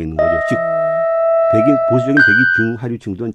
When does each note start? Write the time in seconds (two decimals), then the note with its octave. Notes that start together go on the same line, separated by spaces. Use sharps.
0.19 D#5 E5
2.17 F#6 G6